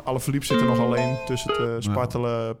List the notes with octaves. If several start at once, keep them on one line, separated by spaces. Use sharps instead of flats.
A#3 A4 C5
E5 A5 D#7
G#4 A#4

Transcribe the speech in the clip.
Alle zit er nog alleen tussen te spartelen.